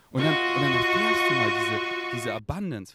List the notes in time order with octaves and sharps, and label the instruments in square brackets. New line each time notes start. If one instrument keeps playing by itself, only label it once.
[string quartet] F4 F#4 D#5 C#6